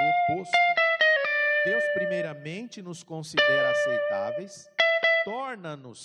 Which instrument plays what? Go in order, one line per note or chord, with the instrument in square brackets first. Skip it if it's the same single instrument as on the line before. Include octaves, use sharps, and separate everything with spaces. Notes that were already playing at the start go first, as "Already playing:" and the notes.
Already playing: [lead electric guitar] F5
F5
E5
D#5
C#5
D5
D5
E5
E5